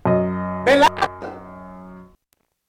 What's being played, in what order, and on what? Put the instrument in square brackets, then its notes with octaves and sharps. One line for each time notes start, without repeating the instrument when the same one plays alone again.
[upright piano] F#2 D#5